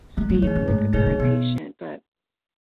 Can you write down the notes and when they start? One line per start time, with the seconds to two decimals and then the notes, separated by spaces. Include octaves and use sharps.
0.17 G#3 A3
0.30 F#3
0.42 E3 D#4 G#4 C#5
0.55 F#2
0.68 G#2 A3
0.93 B2 D#4 G#4 C#5
1.06 C#3
1.19 B2 B3